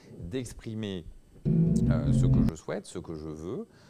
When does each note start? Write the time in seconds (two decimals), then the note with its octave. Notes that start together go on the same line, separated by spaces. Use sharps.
1.45 C#3 E3 F#3 A3
1.67 B1 A#2
1.82 B1 C#3
2.05 D#1 C3 A3
2.33 F1 F#3 B3